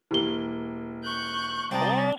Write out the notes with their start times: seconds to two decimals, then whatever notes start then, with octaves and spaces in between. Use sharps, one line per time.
0.11 E1 A#3 E4 G4 G7
1.04 C#6 F#6 G6
1.71 C2 C4 D5 D#5 G5 A5 A#5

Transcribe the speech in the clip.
All